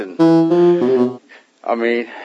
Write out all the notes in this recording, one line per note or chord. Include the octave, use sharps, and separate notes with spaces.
E3
F3
B2
C3
B2